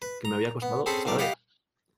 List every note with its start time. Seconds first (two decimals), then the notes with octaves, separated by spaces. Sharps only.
0.02 B4
0.25 A#5
0.62 B3
0.86 C4 C#4 G#4 A4 B5
1.05 B1 A2 A3 A#4 D5
1.18 G4 D#5 F5 F#5 B5 D6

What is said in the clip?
que me había costado Stadia.